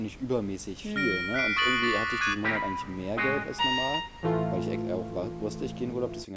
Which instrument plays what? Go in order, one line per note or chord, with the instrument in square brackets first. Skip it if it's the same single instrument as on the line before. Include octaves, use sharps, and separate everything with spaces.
[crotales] F6 A#6 D7
F#6 B6 C7 D7
C#6 D#6 F6 A6 D7 F#7
D6 A6 B6
D6 F#6 G#6 D7 D#7
[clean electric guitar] D#2 A#3 C4 G4 A#4 B4
B5
C2
A2 G#3 C#4 F#4 D#5
[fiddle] A#5
[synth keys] A2 E3 A3 F4